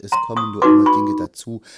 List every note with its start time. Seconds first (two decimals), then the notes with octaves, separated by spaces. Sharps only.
0.12 A#5 C6
0.37 C#6 D#6
0.62 D#4 F#4 B4 C6 D6
0.86 B5 C#6